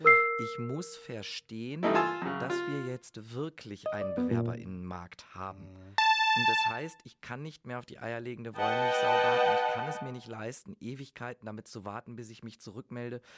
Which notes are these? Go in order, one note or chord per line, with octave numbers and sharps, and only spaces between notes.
A#4 E6 C7
G2 E3 A3 D#4 E4
F4 G#5 A5 C6 E6
F#2 C#3
F4
D#5
D5
B3
A#2
A5
B4 D#5 F#5 G5 A5